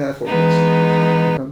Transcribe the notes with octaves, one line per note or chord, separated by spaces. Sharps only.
E3 G#3 B3 D#4